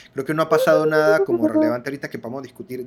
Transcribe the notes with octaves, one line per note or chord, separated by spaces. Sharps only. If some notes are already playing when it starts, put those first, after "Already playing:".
A#4
C5
C5
A#4
A#4
G#4
G4
F4
D#4
D#4